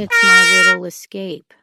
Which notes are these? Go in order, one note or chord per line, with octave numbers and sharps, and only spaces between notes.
A#4